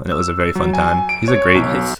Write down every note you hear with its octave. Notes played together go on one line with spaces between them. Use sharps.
E6
F#3
G#5
D7
C#5
B1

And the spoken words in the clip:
and it was a very fun time. He's a great, nice.